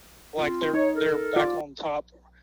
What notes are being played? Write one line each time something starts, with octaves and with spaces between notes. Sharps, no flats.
C4 F4
D#4 C#5
A4 A#4
F4 D5